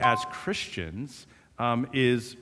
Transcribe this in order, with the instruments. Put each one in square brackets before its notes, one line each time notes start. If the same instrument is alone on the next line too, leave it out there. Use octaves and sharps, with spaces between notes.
[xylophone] F#5 C6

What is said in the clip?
as Christians, um, is